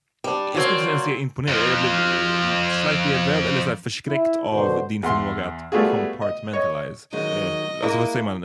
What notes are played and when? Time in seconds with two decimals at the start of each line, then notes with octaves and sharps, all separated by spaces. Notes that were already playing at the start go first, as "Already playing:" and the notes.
0.24 G3 D4
0.54 A#2 F#3 A#3 C4 C#5
1.48 F2 F3
4.07 E4
4.51 D#2 B2 D3 F#4 C5
5.03 E2 F#5 C6
5.72 G3 A3 B3 F4 F#4 G#4
6.22 D#5
6.53 C#5 D#5
7.12 D#3 F#3 G#3 D#5
7.82 G#3 A#3 E4